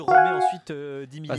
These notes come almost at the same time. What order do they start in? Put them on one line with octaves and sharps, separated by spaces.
F#4 F5 F#5 G#5